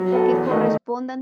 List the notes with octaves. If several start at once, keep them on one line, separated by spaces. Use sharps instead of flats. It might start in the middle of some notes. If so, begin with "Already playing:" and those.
Already playing: F#3
B3 F#4 A4
E2
D#3 A3 D#4